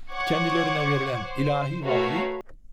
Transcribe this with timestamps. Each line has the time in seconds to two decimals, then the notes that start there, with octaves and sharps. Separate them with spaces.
0.12 C5 C#5 F#5 C#6 D6 G#6
1.26 C5
1.84 A3 F#4 A#4 B4 C#5 F5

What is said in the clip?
kendilerine verilen ilahi vahiy